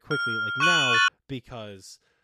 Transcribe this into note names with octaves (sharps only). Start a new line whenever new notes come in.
F6
C#6 F6 F#6 D#7 F#7
F6 A6